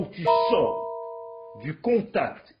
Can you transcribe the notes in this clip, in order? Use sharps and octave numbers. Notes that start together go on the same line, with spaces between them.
A#4 E5 A#5 B5